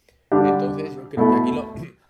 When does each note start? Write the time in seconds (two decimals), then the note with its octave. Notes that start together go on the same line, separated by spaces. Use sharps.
0.32 D3 G3 D4 G4
1.17 B2 A3 E4 A4